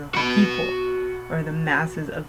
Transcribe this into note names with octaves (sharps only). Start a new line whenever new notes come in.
F#4 B5